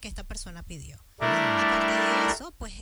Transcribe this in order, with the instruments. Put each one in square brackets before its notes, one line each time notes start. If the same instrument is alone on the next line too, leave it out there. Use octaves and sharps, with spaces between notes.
[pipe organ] G3 A3 D4 E4 A#4